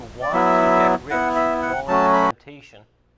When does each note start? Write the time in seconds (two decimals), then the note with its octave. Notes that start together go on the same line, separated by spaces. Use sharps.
0.22 D5
0.32 F#3 B3 E4 E5
1.10 B3 E4 F#5
1.36 E5
1.62 F#5
1.88 F#3 A3 C#4 F#4 A5
2.13 B5